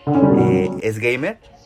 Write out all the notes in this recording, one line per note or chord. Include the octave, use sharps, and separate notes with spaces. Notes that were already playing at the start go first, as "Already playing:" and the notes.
D3
C#4
G3
B2
F#3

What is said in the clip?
Eh, es gamer